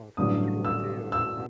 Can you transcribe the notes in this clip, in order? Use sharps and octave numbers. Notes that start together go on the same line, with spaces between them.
A1 G2 D3 F#3 D#6
E6
E6